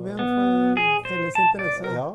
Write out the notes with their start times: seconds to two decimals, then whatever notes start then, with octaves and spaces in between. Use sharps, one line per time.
0.19 B3
0.77 G#4
1.05 C5
1.35 A5
1.59 D5
1.84 A#4